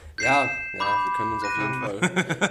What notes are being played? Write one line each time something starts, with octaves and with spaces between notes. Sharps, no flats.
G6 C7 E7
B5 D6 G6
F#6 A#6 D#7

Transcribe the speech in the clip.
Ja, ja, wir können uns auf jeden Fall